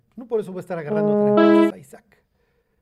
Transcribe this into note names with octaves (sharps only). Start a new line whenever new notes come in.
G#3
E4